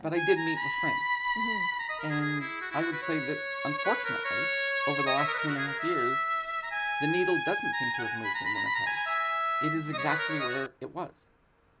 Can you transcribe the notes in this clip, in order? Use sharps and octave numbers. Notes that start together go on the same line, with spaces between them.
G#5
A#5
B5
B5
A#5
D#5
A#4
G#4
G#4
E4
F#4
E4
F#4
B4
C#5
C#5
B4
A#4
C#5
D#5
E5
A#4
B4
A#4
F#4
G#4
A#4
E5
A#5
G#5
G#5
A#5
G#5
F#5
G#5
B5
A#5
B5
A#5
B5
A#5
G#5
G#5
E5
D#5
C#5
B4
A#4
C#5
D#5
F#4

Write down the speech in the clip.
but I did meet with friends. Mhm. And I would say that, unfortunately, over the last two and a half years, the needle doesn't seem to have moved in Winnipeg. It is exactly where it was.